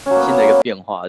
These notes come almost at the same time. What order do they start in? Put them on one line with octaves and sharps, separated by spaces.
C#4 F#3 A#3 B3